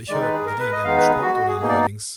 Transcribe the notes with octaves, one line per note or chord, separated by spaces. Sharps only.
D#3 G#3 D#4 D5
B4
G#4
A#4
B4
D#5
D#3 G#3 B3 D#4 F5
B4
G#4
F#4
F#4
G#4
B2 A#3 D#4 G#4
D5